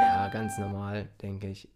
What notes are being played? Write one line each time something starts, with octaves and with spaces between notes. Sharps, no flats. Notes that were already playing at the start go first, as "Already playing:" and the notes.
Already playing: G5